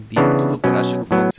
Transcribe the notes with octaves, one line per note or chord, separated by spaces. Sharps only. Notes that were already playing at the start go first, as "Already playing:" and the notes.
C#3 E3 B3 D4
B2 F#3 C#4
A2 F#3 B3